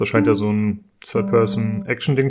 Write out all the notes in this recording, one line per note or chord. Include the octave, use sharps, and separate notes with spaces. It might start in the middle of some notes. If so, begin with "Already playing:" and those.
D4
G3